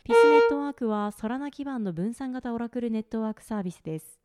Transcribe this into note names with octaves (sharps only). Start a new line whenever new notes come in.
A#4